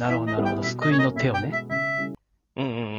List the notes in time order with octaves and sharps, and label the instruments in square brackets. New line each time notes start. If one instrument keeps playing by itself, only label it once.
[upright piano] E3 [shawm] E5
[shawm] D#5
[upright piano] G3 B3 E4
[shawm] G5
[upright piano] B2 [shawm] E5
[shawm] D#5
[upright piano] A#3 C#4 [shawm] C#5
[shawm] D#5
[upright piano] B2 [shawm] E5
[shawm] G5
[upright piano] G#3 B3
[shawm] E5
[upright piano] C#3 [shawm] E5
[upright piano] G3 C#4 E4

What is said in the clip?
なるほど、なるほど。救いの手をね。うんうんう